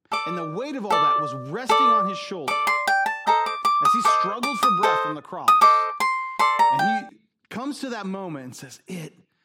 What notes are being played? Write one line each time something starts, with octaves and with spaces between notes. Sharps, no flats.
A4 D5 D6
A4 D5
A4 D5
A4 D5 D6
C6
G5
A5
A4 C5 D#5 A#5
D6
D6
D#6
A4 C5 D#5 D6
D6
D#6
A4 C5 D#5
D#6
A4 C5 D#5 D6
C6
A4 D5 C6
A#5
G5